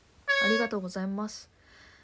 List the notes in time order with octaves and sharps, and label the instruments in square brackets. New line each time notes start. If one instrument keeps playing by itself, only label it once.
[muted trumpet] C#5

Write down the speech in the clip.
ありがとうございます。